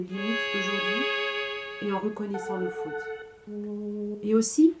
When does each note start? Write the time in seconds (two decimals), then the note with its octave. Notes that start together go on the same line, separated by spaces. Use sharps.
0.14 G#4 C#5
2.34 A4 F#5
3.47 G#3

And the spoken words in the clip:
limites d'aujourd'hui et en reconnaissant nos fautes. Et aussi